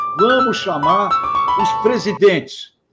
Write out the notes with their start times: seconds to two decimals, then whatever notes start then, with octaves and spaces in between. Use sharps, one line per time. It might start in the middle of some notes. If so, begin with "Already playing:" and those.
Already playing: D6
0.19 E6
0.29 F#6
0.39 E6
0.83 B5
0.89 C#6
1.11 E6
1.23 D6
1.35 C#6
1.48 B5
1.59 A5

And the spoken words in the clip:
Vamos chamar os presidentes,